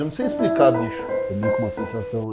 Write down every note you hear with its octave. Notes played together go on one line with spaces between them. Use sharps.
D4
E4
E4
B4
B4
C5
C5
B4